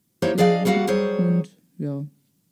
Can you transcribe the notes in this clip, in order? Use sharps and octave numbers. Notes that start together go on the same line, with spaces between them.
A#3 D#4 E4 G4 C5 C#5
D4 G#4 D5 D#5 F5
G3 A#3 F#4 F5 F#5
F#3 G3 G#4 C5 C#5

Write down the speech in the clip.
Genau. Und ja,